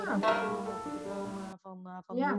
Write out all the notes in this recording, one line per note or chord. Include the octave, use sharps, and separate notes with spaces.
D4
A3
G3 A#3
A2
A4
D4
G3
A2